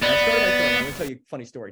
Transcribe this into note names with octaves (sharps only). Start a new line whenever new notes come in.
B3 D5